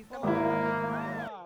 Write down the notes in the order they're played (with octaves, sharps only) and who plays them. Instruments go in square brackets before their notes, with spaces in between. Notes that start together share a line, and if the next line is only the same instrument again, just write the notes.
[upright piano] G#1 E4 [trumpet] A#3